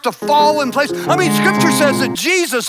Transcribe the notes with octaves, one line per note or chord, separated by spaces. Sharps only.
G#3
G#3
F3
D3
G#3
C3
A#2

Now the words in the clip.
to fall in place. I mean, scripture says that Jesus